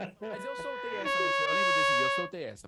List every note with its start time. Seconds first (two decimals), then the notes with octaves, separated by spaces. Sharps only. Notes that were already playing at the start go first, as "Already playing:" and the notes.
0.22 B4
1.05 C#5
1.47 C#5